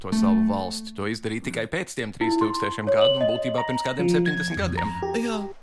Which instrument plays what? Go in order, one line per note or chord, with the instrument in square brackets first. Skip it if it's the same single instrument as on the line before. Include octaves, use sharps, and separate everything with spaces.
[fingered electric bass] A3
[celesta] E4
C6
C#5
F#7
D#5
[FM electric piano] A#5
F3
G#6
F2
A#5
G4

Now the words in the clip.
to savu valsti, to izdarīja tikai pēc tiem 3000 gadu un būtībā pirms kādiem 70 gadiem. Jā,